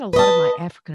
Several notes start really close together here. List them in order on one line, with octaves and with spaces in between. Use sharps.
B4 D#5 A5